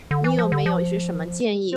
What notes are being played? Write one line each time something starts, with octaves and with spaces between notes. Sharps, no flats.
D3
E3
F3
D3
F3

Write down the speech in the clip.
你有没有一些什么建议？